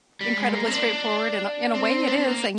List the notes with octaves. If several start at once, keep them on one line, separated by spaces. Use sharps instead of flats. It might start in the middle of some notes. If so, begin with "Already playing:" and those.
G3
G#3
A#3
C4
D4
C4
D4
C4
A#3